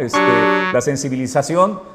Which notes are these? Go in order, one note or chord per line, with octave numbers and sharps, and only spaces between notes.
F#3 D4 G4 C#6 C#7